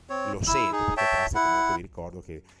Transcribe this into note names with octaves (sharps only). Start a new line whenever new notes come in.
C4 C#5
E4 E6
D#4 G#4
C#5 E5 G5 A5
E4 F#5